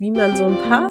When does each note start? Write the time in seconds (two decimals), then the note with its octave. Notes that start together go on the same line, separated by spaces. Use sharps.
0.16 G4 G5
0.32 C4
0.49 F4 D5
0.65 A#3